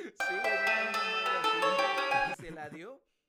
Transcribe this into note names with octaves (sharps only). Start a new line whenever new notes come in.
G5
E5
A3
A4
B3
A4
C#5
G4
C#4
G#5